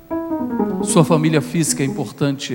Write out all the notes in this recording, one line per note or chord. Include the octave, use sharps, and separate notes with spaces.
E4
D#4
B3
A#3
G#3
F#3
G#3
A#3
B3
B3
B3
G#3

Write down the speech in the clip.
sua família física é importante,